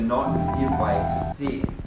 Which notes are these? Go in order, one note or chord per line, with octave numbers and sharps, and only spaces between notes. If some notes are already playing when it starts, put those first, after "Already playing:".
E1 E2 D3 G3 D4 E5 G5
G5 B5
F#5 A5
E5 G5